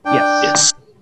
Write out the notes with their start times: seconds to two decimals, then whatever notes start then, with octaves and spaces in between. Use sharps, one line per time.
0.05 D4 G5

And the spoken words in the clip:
yes, Yes.